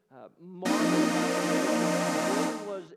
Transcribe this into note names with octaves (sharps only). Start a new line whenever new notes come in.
F3 A#3 C4 D4 D#4 D#5